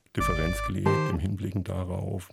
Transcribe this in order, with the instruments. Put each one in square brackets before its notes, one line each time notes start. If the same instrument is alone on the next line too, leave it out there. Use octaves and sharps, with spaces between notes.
[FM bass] G#1 [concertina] D5 D6
[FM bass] D#3 [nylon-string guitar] G4 A5 [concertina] C5 C6